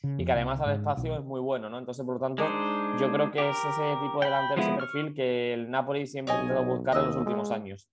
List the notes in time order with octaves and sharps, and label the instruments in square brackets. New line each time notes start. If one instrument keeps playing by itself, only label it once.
[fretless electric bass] C#3
F2
C2
G#2
B1
[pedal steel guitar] G#3 D4 D#4 C5
G4 A#4
G5 B5
F3 G#3 B3 E4
C#6 F6
[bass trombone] B1 [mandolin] C#5 D#5 G#5
[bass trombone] D#2 [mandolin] D#5 E6
[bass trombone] G#3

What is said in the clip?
y que además al espacio es muy bueno, ¿no? Entonces, por lo tanto, yo creo que es ese tipo de delantero, ese perfil que el Napoli siempre ha intentado buscar en los últimos años.